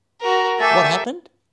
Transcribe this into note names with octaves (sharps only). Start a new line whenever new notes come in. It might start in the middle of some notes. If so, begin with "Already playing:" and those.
F#4 A#4
A3 G4 A4 E5 G#5